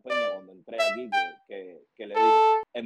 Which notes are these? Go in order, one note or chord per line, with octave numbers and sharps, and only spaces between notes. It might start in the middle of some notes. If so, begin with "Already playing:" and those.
D5
E5
G5
A4